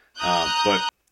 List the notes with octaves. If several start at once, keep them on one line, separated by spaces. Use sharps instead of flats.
A#5 D#6 F#6 G6